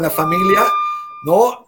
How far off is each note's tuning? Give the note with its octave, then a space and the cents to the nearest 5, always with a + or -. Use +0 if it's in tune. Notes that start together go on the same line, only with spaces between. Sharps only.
D6 +35